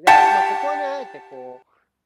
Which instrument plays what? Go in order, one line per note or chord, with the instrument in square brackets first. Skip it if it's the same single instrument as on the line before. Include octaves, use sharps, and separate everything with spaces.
[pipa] G4 F#5 G5 A5